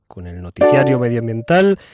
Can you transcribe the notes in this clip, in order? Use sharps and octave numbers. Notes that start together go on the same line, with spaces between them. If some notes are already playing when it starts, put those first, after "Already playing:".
D4 F#4 A4 D5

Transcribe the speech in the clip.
con el noticiario medioambiental.